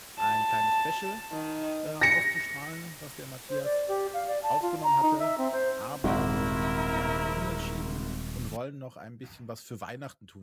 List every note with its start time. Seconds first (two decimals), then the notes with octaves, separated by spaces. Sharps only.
0.19 A5
1.32 D#3
2.01 A#6 C#7
3.49 C5
3.64 D5
3.88 G4
4.13 F5
4.27 D5
4.43 A5
4.62 F4
4.83 A#5
5.03 D#4
5.19 E5
5.38 C4
5.52 C5
6.04 D#1 G#1 E4 A#4